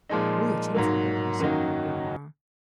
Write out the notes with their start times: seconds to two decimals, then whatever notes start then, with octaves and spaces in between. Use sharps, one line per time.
0.09 A#2 F3 G#3 D#4
0.74 G#2 F#3 A#3
1.39 F#2 D#3 F#3 A#3 D#4